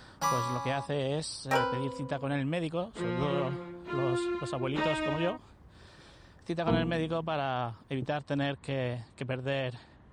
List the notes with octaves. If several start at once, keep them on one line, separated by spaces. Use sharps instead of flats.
C#4 G#5 B5 D6
C4 A#4 B4
F3
F4
D#4
B1 A#3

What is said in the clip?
pues lo que hace es eh, pedir cita con el médico, sobre todo los, abuelitos como yo, cita con el médico para evitar tener que perder